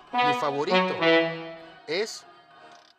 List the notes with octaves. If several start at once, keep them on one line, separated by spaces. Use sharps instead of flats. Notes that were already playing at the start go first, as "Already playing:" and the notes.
B3
F#3
E3